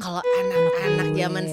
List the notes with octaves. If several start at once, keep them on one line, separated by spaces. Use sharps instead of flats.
B4
B4
G#4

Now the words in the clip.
kalau Anak anak-anak zaman ya.